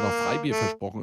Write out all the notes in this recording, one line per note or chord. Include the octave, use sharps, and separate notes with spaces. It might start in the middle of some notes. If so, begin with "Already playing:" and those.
Already playing: A#3
A3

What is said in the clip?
noch Freibier versprochen